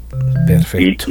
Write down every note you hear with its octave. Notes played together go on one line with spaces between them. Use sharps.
C3
E3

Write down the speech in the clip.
Perfecto.